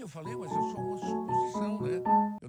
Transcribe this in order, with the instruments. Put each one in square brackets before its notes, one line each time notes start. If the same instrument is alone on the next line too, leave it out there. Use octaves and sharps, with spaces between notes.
[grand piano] B2 B5
G#5
F#3 A3 A5
B2 G#5
F#3 A3 G#5
B2 A5
G#3 B5
B2
G#3 A5